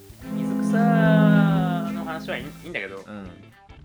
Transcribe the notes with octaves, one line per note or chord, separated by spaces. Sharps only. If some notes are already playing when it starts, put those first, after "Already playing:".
E3 F3 G#3 C4